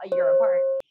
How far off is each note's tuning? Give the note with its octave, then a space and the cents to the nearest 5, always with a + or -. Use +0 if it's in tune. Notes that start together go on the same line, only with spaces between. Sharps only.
C5 +45